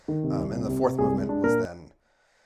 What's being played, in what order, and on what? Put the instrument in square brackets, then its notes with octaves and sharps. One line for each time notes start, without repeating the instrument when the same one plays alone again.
[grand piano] D#3
C3
C2
C3
C3
C3
C2 G#4
G#3
D4
A#2 A#4